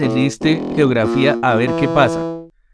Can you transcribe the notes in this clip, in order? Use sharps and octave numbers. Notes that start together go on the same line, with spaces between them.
A2
E1
A#2
A#2
E3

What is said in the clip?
en lista geografía a ver qué pasa.